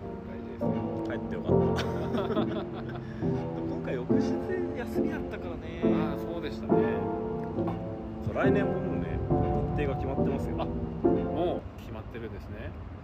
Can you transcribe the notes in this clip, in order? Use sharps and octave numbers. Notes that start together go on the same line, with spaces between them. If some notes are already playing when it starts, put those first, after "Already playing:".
Already playing: G2 F3 A#3
A2 E3 A#3 D4
F1 F2 C3 G3 A#3
C2 A#2 A3 E4
E2 C3 E3
A#2 A3 C4
A#1 A#2 F3 A3 C4
A2 F3 A3 E4
G2 E3 A#3 F4 A4
A2 F3 A3
F2 D3 G3 C4
F1 F2 D3 F3
E2 E3 A#3 D4 G4
A2 F3 C4 F4 A4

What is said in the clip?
大事ですね帰ってよかった。で今回翌日休みだったからね。ああそうでしたね。そう来年ももうね日程が決まってますよ。あもう決まってるんですね